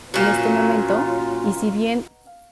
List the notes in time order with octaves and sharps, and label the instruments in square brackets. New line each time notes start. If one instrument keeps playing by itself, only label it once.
[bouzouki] A#2 F#3 [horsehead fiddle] C#4 F4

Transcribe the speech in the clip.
en este momento y si bien